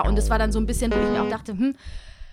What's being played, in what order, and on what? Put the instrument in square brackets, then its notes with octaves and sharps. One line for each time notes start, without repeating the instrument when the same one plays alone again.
[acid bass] G#1
[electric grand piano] G#3 B3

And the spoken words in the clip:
Und das war dann so ein bisschen, wo ich mir auch dachte, hm,